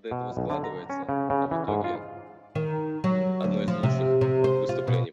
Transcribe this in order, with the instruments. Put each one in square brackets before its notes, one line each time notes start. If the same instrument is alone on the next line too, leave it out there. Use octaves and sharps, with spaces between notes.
[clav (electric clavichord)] B2
B1
D3
A#5
C#4
C#3
C#3
E3
G#2
F4
[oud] D#3
F#3
D2
F3
C3
C3
C5
F4
B2